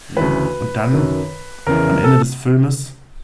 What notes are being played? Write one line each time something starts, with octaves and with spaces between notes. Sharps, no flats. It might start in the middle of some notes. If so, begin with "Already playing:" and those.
D2 C#3 E3 B4
F#2 D#3
E2 C#3 E3 A#4
A4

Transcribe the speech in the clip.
Mhm. Und dann, am Ende des Filmes,